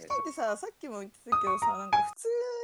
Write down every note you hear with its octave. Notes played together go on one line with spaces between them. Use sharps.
C#6
D#6
C#6
A#5
G#5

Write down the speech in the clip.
てささっきも言ってたけどさなんか普通